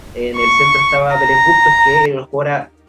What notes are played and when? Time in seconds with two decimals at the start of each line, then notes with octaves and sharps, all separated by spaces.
0.36 C#6
1.16 A#5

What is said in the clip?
En el centro estaba Belén Bustos, que era una jugadora